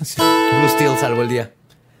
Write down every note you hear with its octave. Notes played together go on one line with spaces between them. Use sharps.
E4 A4 B4 E5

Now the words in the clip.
Sí. Blue Steel salvó el día.